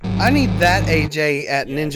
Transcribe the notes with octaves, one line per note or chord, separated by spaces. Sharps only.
G#1 G#2 F#3
G#1 G#2
F3